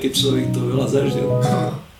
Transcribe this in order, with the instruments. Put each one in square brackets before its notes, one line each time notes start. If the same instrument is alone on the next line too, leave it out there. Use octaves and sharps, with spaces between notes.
[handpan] B2 F#3 C#4
D#4
B2 F#3
C#3 G#3
G#4
C#3 G#3 F#4
B4
B4
B2 G#3 D#5
F#5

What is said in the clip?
keď človek to veľa zažil.